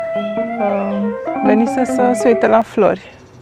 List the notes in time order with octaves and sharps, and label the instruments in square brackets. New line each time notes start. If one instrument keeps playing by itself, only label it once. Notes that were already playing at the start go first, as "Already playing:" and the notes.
Already playing: [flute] E5
[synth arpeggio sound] G#3
A#3
[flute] F5
G5
C#5
E5
C5
A#4
C5
[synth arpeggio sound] E4 [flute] F5
[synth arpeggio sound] C#4 [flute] G5
[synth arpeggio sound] C4 [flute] G#5
[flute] G5
[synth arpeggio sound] C#4 [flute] G5
[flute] F5
[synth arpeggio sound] C4 [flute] E5
[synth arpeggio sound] G#3
G#4
[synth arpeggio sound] G4 [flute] E5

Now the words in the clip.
uh, venise să se uite la flori